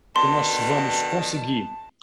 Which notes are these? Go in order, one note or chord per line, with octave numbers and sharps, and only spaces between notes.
B2 D3 D#3 A5 C6